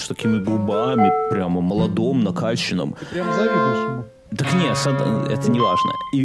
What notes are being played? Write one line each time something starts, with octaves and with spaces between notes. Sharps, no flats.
A#4
F#3
A4
F#5
A2 F3 G3
A3 F4 C5
C#3
C6